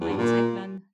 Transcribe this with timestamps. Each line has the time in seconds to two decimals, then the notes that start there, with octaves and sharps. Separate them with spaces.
0.01 E2
0.09 G2
0.17 A#2